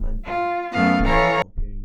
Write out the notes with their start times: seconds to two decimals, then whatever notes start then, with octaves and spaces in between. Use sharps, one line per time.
0.24 F4
0.72 F#2 A3 B3 F5
1.05 E3 A4 C#5 F5 A#5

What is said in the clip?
man band and you are comparing